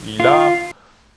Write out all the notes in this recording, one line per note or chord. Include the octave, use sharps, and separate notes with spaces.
F4